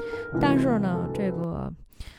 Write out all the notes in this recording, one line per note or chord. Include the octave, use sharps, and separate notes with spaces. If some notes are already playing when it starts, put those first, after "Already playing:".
Already playing: A#4
A#4
D2 C3 E3 G#3 B3
A4
B4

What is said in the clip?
但是呢，这个。